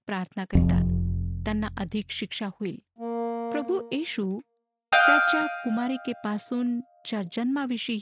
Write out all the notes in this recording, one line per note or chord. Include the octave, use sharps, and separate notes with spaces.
F1 F2
A#3
D#5 F5 G5 F#6